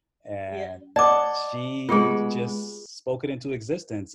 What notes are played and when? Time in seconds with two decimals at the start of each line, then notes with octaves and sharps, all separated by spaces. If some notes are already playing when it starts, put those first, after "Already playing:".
0.96 D5 D#5 F#5 A5 D6
1.89 G#3 B3 F4 G4 G#4